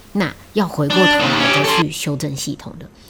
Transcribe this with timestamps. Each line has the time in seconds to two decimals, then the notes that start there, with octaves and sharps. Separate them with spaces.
0.90 D4
1.19 D#2
1.39 C#4 G4
1.65 A4 C6